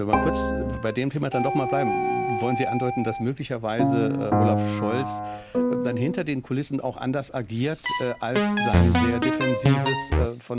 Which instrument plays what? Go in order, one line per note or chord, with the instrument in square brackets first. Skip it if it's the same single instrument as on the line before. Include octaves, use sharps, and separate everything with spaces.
[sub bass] C#2 [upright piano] C3 G#3 [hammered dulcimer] C5 [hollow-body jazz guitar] G5
[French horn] F#4 [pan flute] G5
[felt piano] C#3
G#2
B3
[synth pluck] B5
G#3
G#5
F2
B3
D#4
C5
C#3
A#5
D#2